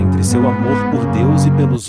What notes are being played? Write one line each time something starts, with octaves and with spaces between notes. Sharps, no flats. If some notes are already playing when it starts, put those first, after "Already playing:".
Already playing: F#2 C#3
G#2 B3
B3
F#2 C#3 A#3